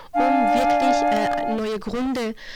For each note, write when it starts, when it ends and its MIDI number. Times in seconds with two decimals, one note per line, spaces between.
0.15 1.52 62
0.15 1.52 74
0.15 1.52 77
0.15 1.52 80